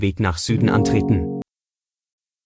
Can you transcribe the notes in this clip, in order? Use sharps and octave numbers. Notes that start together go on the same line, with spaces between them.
C#3
F#3
A#3